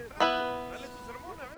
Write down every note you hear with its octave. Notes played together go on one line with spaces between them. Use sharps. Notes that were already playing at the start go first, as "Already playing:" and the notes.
B3 E4 B4